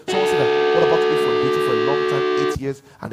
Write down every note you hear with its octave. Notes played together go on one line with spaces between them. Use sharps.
F#4 A4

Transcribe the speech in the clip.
Someone said that, what about if we're dating for a long time, eight years, and